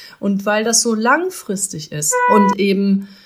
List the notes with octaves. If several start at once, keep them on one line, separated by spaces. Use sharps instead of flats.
B4